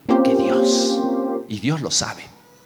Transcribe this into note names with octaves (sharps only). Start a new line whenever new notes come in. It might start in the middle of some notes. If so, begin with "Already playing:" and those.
A#3 C4 C#4 F4 G4 C5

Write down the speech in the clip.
que Dios. Y Dios lo sabe.